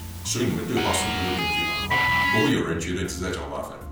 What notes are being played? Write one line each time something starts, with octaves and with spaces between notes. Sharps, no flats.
A#4 F#5
G#4
B2 D3 B5
B1 E3
C#4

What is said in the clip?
所以你们对话速度会变得非常快，不会有人觉得你是在找麻烦，